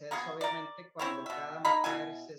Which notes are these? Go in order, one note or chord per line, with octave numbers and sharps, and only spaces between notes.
A#3 B3 F#4 G#4
A#4 D5
C4 E4 C#5
B2 E5
A#3 D#4 D#5 B5
B2 E4 G#5